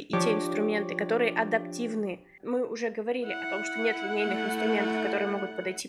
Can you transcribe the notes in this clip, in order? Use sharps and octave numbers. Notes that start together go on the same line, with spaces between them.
F3 D4 G4 C#5 D6
E4 F#5
A3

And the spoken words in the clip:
и те инструменты, которые адаптивны мы уже говорили о том, что нет линейных инструментов, которые могут подойти